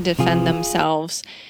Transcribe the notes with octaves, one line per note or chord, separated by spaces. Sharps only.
C3 F3 F4 G#4